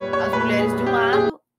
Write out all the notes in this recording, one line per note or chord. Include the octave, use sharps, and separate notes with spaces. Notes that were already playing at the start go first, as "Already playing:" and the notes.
Already playing: A#2 G3 B4 C#5
C#5
A#2 B4
G#4
G3
G4
A#2 G#4